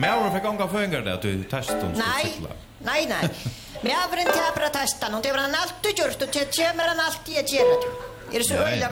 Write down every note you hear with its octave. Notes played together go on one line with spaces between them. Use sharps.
E5 F5 G5
A3 D#4 G#4 C5 D5 G5
C5 D5
B4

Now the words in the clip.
med har fick mjavren fikk anga føringar der til testan? Nei, nei, nei. Mjavren til abra testan, og det var han alltid gjort, og det kommer han alltid at Det Er så øyla